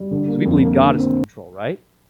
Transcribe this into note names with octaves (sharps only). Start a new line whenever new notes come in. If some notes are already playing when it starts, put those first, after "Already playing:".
Already playing: G3
D3
A#3
F2
A#3
D3
C4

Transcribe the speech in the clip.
because we believe God is in control, right?